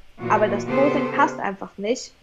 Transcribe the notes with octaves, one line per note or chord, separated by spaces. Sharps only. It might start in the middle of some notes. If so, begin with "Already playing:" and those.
A#2 E3 A#3 F4 F#4
C#3 B3 G4 A4 C5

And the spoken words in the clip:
aber das Posing passt einfach nicht.